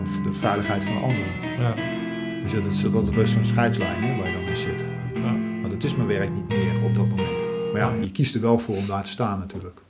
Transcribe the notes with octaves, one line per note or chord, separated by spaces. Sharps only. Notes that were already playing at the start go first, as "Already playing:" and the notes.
Already playing: F2 D3 G3
G2 D#3 G3 D#4
E4
D#4
E2 B2 F#3 D4
D#4
C3 F3 A3 E4
G2 D3 G3
A#2 G3
A2 F3 G#3 E4
F#4
G4
E2 B2 G#3 G4
A2 F3 A3
E2 C#3 F3
A#2 G3 A#4
C3 F3 G#3 A#4
A2 E3 A3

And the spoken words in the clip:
Of de veiligheid van anderen. Ja. Dus ja, dat is, dat is best zo'n scheidslijn hè, waar je dan in zit. Ja. Maar dat is mijn werk niet meer op dat moment. Maar ja, Ja. je kiest er wel voor om daar te staan natuurlijk.